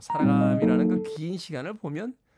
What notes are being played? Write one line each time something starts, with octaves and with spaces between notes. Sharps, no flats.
A#5
A#2 G3 C4 D#4
D#5
F#3 A#3 D#4 A4